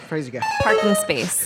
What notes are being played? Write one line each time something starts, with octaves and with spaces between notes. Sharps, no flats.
A5
G#5
C#5
A4
D#5